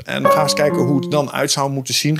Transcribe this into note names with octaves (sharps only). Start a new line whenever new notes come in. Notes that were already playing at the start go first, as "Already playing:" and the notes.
G2 C#5
F3